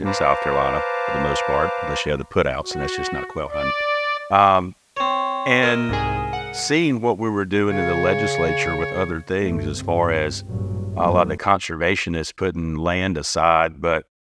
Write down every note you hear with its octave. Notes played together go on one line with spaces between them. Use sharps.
B4 C5 F5 A5 A#5 D6
F#4
D5
C4 C#5
A#4 D#5 E5
C2 G#2 G#4
F#5
C#3 C#5
G1 C3 A3
C#2 G2 C4
A1 G2 A#2 C#3 F#3
G#1 F#2 F#3 A3 B3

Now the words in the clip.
in South Carolina for the most part, unless you have the putouts, and that's just not quail hunting. Um, and seeing what we were doing in the legislature with other things, as far as a lot of the conservationists putting land aside, but